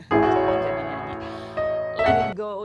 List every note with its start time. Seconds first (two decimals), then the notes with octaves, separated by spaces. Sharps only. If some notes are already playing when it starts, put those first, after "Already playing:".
0.11 A1 A2 E3 G#4
0.23 F#4
0.36 C#5
0.48 C#5
1.57 D#5
1.99 E5
2.06 B2 A3 C#4 G#4 F#5